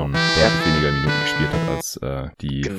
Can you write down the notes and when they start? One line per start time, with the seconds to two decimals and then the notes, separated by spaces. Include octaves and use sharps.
0.14 E3 G4
0.46 E3
0.60 A4
1.07 D3 B4
1.53 E3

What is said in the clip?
schon deutlich hat, weniger Minuten gespielt hat als äh, die genau.